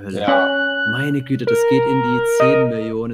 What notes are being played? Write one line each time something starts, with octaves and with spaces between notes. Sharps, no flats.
C#4 F#6
A#4
D#5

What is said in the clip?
Hölle. Ja. Meine Güte, das geht in die 10 Millionen,